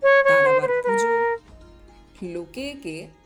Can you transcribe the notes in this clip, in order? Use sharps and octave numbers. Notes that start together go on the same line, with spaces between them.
C#5
C#5
C5
C5
B4
B4
A#4